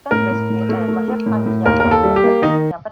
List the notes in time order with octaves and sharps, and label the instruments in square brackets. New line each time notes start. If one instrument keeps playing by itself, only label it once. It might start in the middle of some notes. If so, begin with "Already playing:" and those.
[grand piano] A2 [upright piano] A#4
[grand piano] A2
A2
A3
A3
A3
A2
A2
[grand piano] D#2 [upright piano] A#4
[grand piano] D#2 [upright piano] A#4
[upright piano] A4
[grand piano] G3
[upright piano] G4
[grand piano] A#3
[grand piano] D#3 [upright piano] D#4